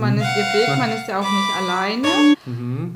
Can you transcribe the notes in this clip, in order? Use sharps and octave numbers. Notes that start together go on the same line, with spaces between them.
F5 F#5
B5 D6
D4 C#5